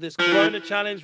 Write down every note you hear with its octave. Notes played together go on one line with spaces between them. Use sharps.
F3
E3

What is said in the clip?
this Corona challenge.